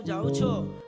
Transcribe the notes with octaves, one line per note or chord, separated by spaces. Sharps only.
E3
C#3
G1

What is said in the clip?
જાઓ છો,